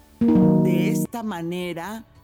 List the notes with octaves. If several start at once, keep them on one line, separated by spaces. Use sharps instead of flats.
A#3
D#4
F#3
D#3